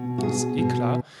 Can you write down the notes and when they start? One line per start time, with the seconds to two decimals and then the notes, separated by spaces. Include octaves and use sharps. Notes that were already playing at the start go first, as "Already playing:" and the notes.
Already playing: B2
0.18 F#4
0.23 G#4
0.58 B2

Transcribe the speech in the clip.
ist eh klar,